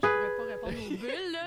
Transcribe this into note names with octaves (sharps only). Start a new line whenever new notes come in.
G#4 B4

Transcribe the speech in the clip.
Je pourrais pas répondre aux bulles, là.